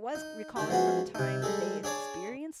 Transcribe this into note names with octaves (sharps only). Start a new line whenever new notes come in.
D#4
D#3 D4 G4
F3 G#3 B3 C#4 F#4
C3 D#4
G3 G#3 G#4 A4
D4 G#4 C#5 D5